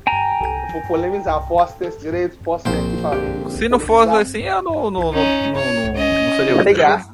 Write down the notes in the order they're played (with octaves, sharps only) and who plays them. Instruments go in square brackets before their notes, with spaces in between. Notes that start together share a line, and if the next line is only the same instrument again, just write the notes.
[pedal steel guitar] G5 G#5 A#5
[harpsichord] A#1 C5 G5 [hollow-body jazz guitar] A#2 F3
[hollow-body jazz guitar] F2 D3 G4
[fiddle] C#4 D#4
C#5
C#4 D#5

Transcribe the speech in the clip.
eu vou polemizar. Posso ter esse direito? Posso vir aqui e falar. e Se não fosse assim, eu não, não, não, não, não, não seria o graça.